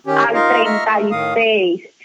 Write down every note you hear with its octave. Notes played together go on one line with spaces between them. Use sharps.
D#3 C#4 G4
D#4 F4 A#4 D#5 F5
D#5 E5 A#5 C#6 F6
A3
A2 D#3 F5 D#6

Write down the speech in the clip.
al 36.